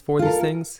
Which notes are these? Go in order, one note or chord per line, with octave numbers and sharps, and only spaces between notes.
F4 A4 A#4